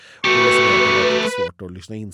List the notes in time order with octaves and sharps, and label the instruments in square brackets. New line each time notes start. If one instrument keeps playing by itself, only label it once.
[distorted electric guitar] A3 G4 [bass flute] F#4 [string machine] B4 [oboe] C#6